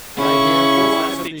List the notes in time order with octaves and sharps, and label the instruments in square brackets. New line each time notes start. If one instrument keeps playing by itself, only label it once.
[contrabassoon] C#3 [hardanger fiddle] C#4 [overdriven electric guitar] E4 [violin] G#4 C#6